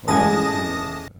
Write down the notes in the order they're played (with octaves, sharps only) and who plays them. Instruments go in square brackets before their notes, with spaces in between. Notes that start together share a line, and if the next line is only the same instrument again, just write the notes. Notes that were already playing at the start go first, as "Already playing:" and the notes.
[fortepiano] A1 G#3 G#5 [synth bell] A5 D#6 A#6